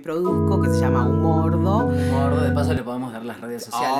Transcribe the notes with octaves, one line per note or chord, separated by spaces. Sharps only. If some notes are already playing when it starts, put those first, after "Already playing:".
F#2 D#3 A3 E4 G#4
B4
A4
F#2 C#3 E3 B3 B4